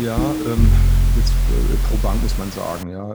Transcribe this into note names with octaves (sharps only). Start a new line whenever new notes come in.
D#4
F1